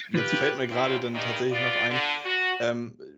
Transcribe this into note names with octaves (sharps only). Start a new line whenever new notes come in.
F4 G4 B4
G2 C#3 F#3 C4 E4 F4
G2 D#3
B3 F4 D5
D3
F#4